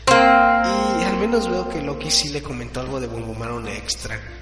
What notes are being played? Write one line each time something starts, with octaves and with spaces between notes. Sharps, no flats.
A#3 C4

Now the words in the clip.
y al menos veo que Loki sí le comentó algo de Maron extra.